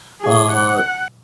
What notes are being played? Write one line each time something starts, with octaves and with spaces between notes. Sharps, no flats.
G#4
F#5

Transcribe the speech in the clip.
呃，